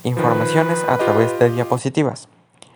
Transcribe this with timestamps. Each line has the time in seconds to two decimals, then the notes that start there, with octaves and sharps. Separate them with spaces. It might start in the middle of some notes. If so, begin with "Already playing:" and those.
0.17 D#3 F3 B4
0.99 F4 G4 D#5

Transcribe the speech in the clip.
informaciones a través de diapositivas.